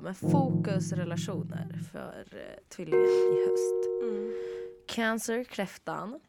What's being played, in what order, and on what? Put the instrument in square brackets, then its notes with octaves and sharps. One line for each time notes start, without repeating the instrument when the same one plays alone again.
[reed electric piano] A2 D#3 F3
[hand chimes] F#4 A#4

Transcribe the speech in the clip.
Men fokus relationer för eh, tvillingen i höst. Mm. Cancer, kräftan.